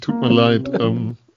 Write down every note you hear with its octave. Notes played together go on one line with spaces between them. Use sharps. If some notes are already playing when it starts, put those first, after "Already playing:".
A#3
C3
C3
C#4
F3